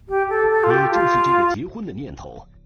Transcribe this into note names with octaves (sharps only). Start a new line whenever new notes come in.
G4
A4
A4
F4
G4
F4